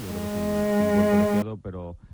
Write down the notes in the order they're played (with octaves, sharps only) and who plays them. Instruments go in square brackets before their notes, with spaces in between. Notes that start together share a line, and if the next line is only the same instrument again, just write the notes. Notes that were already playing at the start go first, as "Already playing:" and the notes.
[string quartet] G#3